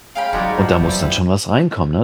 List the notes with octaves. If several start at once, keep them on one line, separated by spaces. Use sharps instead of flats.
G#3 C#4 F5 G5 B5
G#2 F#3 G3 D#4 F#4 D5
F3
F#2 F3 G3 B3 E4